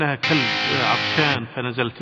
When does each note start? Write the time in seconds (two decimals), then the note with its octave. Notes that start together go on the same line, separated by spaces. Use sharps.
0.25 G#2 C4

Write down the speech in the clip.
لها كلب عطشان فنزلت